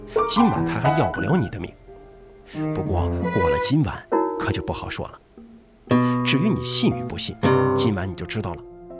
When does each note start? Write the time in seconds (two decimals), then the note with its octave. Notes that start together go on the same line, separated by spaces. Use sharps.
0.16 A#4 C#6 D6
0.36 F#5 G5 A5 B5 C6 D6
0.56 E2
0.84 D#5 E5 F#5 G#5 B5
1.14 G#1 F#6
2.55 D#3
2.89 F2
3.24 B4
4.12 D#4 E4 F#4 A#4 C#5
5.91 B2
7.43 C#2 G2 C3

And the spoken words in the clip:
今晚他还要不了你的命。不过过了今晚可就不好说了。至于你信与不信，今晚你就知道了。